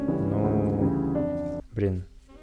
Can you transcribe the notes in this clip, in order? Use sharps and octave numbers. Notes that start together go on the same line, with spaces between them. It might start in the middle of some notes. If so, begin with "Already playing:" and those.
Already playing: D2 C#4 D4
C#3 E3 G3
D2
C#3 E3 G3
F2 D4